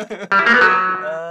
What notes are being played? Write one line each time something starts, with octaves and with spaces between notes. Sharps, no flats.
G3
E4
A#3
B3
F#3